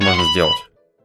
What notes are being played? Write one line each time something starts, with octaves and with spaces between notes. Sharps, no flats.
C#5
F#5
C6
B5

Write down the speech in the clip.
можно сделать?